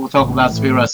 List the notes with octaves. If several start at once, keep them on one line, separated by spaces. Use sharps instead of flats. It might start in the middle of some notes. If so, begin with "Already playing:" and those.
A1 C#3
A2 E3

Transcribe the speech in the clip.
we'll talk about Sfira